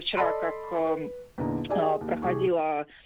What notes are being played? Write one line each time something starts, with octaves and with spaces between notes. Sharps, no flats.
A4 D5 D#5 A5 B5 C6
B4
E2 A#2 D3 D#4 A#5
D#4 G4 G#4 D5 E5 G#5
D#2
C2 G4 G#4 C#6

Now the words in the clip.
вчера, как проходила